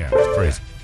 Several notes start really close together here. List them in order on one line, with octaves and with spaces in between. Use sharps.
C5 A4 D5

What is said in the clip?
Yeah, it's crazy.